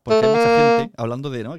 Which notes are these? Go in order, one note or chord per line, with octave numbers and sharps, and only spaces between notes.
A3
A3
A#3